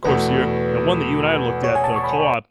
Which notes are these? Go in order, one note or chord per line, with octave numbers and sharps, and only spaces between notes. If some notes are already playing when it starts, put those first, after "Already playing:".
E2 B2 A3 B4
C#5
G#5
A5
C#6
B5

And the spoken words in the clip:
course of the year. That one that you and I looked at, the co-op